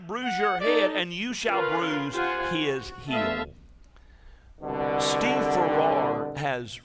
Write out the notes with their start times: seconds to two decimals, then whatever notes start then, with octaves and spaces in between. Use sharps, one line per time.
0.24 F#5
0.61 D#4 A4 D5
1.48 D3 C#4 F4 A#4 B4 F5
2.14 F4 G4 C5 F#5 G#5
2.59 F#4
3.09 D3 A3 B3 E5 F5 A5
4.61 C2 B2 D3